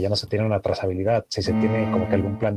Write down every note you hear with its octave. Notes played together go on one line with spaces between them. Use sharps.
A2 D#4